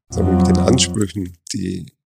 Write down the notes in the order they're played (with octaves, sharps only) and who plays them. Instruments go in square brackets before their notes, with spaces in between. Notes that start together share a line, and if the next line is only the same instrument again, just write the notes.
[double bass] F2 F#3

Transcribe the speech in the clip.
sagen wir, mit den Ansprüchen, die